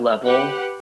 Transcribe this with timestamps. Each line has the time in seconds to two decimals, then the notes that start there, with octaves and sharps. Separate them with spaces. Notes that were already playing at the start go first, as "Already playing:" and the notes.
0.25 G4 B4 F#5